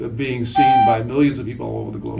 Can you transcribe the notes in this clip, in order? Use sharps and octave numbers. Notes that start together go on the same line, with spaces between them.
G5